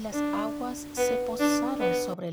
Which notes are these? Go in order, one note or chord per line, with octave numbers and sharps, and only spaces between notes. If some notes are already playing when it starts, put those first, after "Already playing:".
D4
B3
D4
B3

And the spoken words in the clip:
las aguas se posaron sobre